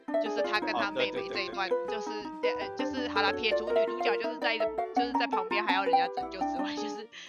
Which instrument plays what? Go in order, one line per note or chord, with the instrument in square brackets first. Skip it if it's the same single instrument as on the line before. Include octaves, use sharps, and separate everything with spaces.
[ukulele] D4
E5
G#4
D5
F4
D#4 C#5
D#4
B4
G4
F4
F4
B4
G#4
D#4
D#4
B4
G4
D4 C5
D4
A4
C#5
F#4
F4 D5
D#5
A#4
E5
F4
F5
A#4
D#4 E5
D#4 D5
A4 E5
F#4 F5
C#4 F#5
C#4 A#5
A4 A5
F4 A#5
C#4 A5
B4
G5
G4
F#5
E4
D4 G5
D4
G#4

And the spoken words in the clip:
就是他跟哦他妹对对对对妹这一段，就是呃呃，就是好了，撇除女主角就是在一直就是在旁边还要人家拯救之外，就是